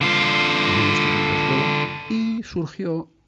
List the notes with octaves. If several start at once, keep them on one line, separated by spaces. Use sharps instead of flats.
D3 F4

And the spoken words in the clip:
en el Instituto Escuela y surgió